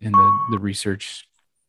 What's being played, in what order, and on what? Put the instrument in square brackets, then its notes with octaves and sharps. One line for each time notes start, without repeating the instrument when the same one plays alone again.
[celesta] C#6